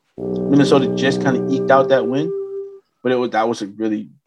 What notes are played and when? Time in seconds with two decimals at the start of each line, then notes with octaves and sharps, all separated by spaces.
0.18 B1 G4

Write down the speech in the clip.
Minnesota just kind of eked out that win, but it was that was a really